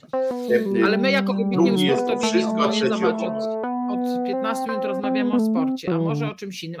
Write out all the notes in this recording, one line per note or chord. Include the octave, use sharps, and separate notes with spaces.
C4
B3
A3
G3
F#3
G3
F#3
B3
A3
B3
C4
C4
C4
B3
B3
A3
C4
F#3
E3
D3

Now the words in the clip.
to. e, Ale my jako wybitni jest a oboje, zobacz, od, od 15 minut rozmawiamy o sporcie, a może o czymś innym.